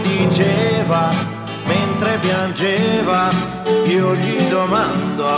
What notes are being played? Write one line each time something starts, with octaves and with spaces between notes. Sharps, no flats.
F#2 C3 E3
G2 B3 C6 D6
A#1
C2
A4
C#3
C4
C2